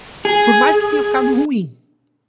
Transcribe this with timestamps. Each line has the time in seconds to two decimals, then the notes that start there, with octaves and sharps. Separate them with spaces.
0.25 G#4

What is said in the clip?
Por mais que tenha ficado ruim,